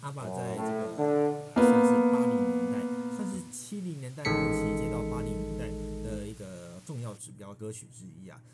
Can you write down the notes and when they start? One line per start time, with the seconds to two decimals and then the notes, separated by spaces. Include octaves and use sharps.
0.21 F#2
0.55 A2
0.98 D3
1.56 A#3 B3
4.25 A1 D#3 G#3 A4 B6 C#7